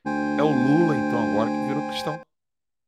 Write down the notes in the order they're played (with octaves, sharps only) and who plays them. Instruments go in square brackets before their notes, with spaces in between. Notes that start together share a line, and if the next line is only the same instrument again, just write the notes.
[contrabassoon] D2 [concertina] C5 G5 G#5